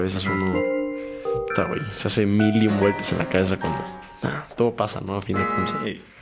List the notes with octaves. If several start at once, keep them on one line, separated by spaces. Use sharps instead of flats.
B5 E6 F6 B6 C7
D4 A#4 C5 C6 C7 F7
G4 A#4 B4 G5 D#6
E6 F6 G6 A6 D7
E5 F#5 F#6 D7 E7
F3 F#3 G#3 D4 F#4
D#5 A#5 G#6 B6 D7
B1 C4
G2 F#3 G4 G#5 A#5 G6
A#2 G#3 E6 B6